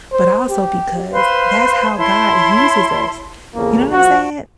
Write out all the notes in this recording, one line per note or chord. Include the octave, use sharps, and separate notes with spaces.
C5
G4
B4 C5 F5 C6
E4 C#5 A5 C6
A#1 E2 C#3 A3 A#3
F3 F#4